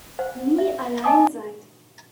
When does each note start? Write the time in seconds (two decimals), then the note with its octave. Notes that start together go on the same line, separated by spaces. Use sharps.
0.19 C5 F#5
0.58 E5
1.04 D#5 F#5 G#5 A5 D6 D#6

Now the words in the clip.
nie allein seid.